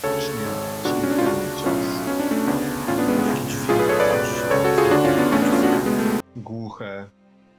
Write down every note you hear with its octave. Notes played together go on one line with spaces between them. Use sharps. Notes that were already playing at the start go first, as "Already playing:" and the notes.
D2 C#3 A4 C#5
G#1 G#2
C#2 B2 D4 F#4
C#4
D4
F4
D2 C#3 D4 F#4
B1 A2 C#4 F4
B1 B2 C#4
D4
A3 C#4
D2 C#3 B3 D4
A1 A2 C#4 F4
B3 D4
G#3 B3
G#3 B3
C#2 C#3
B1 A2 F4 G#4
G#4 B4
A4 C#5
B4 D5
C#2 B2
C#2 C#3 A4 C#5
F#4 A4
F4 G#4
D2 D3 D4 F#4
C#4 F4
B3 D4
A1 A2 A3 C#4
B3 D4
C#4 F4
D4 F#4
C#2 B2
G#3 B3
A3